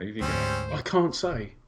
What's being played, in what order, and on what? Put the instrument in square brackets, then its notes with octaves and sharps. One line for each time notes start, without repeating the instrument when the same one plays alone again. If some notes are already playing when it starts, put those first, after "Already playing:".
[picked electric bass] D2 [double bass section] G#2 [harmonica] G3 C4 C#4 [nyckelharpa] C5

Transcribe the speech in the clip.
Who have you got? I can't say.